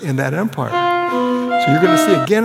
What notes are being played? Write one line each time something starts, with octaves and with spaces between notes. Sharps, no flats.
F4
B3
F5
D#4 E5